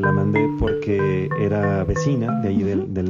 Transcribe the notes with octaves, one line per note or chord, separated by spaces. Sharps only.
D3
D4
A4
D3
D#3
D#3
D#3
A3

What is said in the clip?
la mandé porque era vecina de ahí del,